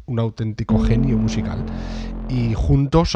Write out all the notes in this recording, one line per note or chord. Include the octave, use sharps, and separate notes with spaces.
F1 A3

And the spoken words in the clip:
un auténtico genio musical. Y juntos